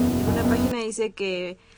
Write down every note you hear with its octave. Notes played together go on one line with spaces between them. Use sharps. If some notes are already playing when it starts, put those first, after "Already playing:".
Already playing: F#1 E2 B3
B2
F#1
B3